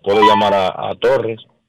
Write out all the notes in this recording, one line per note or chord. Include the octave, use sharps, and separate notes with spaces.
G5
B5
A5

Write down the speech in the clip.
Puedo llamar a, Torres,